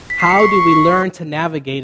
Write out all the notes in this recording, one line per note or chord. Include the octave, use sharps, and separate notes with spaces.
B6
C7
C#7
C#6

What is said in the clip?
How do we learn to navigate?